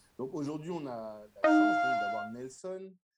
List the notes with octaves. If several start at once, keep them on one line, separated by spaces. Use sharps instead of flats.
D#4 F5